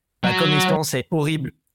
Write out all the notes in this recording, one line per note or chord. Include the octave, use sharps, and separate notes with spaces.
F#3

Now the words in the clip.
bah, comme l'expérience est horrible,